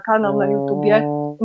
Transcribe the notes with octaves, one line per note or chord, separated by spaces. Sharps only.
C#3
D3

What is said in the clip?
kanał na YouTubie i